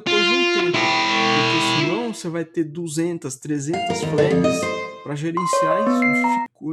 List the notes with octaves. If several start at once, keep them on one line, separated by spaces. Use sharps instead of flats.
F4
E4 G5
F5
A#4
D#2
D3
F2
D#5
C5
C6
C#5
D#5
B3
C7
A#5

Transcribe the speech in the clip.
depois de um tempo, porque senão você vai ter 200, 300 flags para gerenciar e fica,